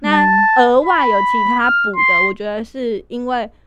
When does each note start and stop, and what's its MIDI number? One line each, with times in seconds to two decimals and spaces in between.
0.13 0.66 81
0.84 1.57 83
1.60 1.88 89
1.96 2.30 84